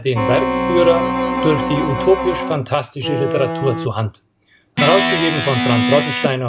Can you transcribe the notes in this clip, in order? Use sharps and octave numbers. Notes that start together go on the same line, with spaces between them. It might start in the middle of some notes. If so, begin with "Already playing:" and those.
B1 F#3 C4
E3
B3 E5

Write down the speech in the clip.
den Werkführer durch die utopisch-fantastische Literatur zur Hand. Herausgegeben von Franz Rottensteiner